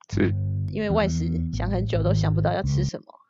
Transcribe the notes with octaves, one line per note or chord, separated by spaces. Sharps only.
G1
E2
A1
G#1
C#2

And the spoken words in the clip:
是，因为外食想很久都想不到要吃什么，